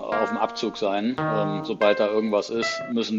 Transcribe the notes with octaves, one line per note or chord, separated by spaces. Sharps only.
A#3
D#3
C5
E5